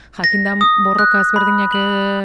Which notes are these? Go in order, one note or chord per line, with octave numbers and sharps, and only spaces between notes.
A#6
D#6
F#6
B5
F#7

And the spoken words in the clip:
jakindan borroka ezberdinak e,